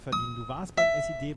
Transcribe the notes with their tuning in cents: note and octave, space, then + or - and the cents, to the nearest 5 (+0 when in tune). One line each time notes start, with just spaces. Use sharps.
D#6 +35
E5 +10